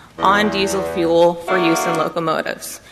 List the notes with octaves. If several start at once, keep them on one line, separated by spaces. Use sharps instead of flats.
E2
D3 A#3 D4 E4 F#4 F5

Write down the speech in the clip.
on diesel fuel for use in locomotives.